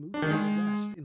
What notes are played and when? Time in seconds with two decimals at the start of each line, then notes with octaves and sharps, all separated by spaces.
0.14 D4
0.22 D#3
0.30 G#3